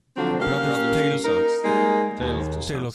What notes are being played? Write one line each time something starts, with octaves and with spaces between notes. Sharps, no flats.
D3 F3 F#3 C4 D4
G3 A#3 C#4 G4 F5
D#4 A#4
G3 G#3 A#3 D#4
D#2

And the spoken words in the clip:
Brothers, Brothers Tale, Sons. Tale of Two Tale Sons.